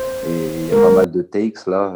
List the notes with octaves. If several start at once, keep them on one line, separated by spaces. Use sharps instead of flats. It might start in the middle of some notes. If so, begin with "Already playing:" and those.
Already playing: C5
D#3 G#3 A#4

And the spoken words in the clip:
et il y a pas mal de takes là.